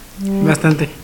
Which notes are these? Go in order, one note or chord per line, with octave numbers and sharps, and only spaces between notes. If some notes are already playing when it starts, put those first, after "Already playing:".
G3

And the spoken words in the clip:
Bastante.